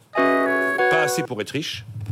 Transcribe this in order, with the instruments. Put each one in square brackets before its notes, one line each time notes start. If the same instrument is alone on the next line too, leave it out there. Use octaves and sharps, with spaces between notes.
[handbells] C#4 F#4 B4 E5 G#5 [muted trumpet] D#5
[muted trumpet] C#5
[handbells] F#4 B4 F#5 [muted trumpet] C#5